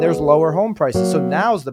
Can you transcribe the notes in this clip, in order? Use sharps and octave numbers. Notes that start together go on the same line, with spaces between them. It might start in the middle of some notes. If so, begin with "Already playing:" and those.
Already playing: G#3 B3
F#3 A#3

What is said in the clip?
there's lower home prices. So now's the